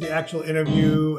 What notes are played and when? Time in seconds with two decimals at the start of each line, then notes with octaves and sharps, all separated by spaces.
0.02 D5 E5
0.66 C#2 G2 C3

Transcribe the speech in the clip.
the actual interview.